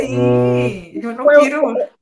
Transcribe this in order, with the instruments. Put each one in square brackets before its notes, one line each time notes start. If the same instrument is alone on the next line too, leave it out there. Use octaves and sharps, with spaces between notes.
[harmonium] B2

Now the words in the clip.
Sí, yo no quiero.